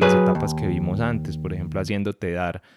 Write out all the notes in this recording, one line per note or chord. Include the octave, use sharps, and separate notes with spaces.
F#3 G#4 B4
D#2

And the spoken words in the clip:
las etapas que vimos antes, por ejemplo, haciéndote dar,